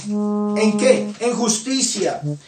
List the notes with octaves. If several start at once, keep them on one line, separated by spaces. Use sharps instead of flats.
G#3
D3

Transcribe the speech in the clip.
¿En qué? En justicia,